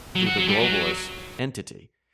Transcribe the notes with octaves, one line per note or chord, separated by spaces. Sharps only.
F#3
F#4
F#3
G3
F#3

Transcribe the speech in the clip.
Through the globalist entity.